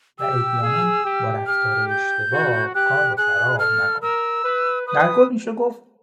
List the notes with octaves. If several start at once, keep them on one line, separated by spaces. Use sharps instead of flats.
G4 E6
G#4
G4
G4 F6
G6
F#4
G4 F#6
G#4 F#6
A4 F6
A#4 E6
B4
B4 D#6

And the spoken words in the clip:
و احیانا با رفتار اشتباه کار رو خراب نکنه. در کل میشه گفت